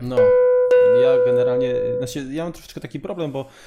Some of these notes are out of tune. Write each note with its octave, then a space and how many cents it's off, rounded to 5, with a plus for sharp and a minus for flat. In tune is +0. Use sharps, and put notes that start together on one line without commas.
B4 +15
B4 +10